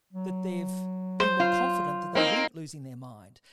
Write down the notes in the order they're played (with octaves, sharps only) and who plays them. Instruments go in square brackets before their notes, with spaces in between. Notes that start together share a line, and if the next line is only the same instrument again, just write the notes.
[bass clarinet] F#3
[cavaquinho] C5
[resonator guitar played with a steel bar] F4
[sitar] A#3 C4 D#4